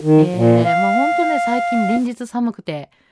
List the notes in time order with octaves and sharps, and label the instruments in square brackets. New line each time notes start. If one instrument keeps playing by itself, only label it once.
[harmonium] D#3
A#2
F5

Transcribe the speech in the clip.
えー、まあほんとね、最近連日寒くて、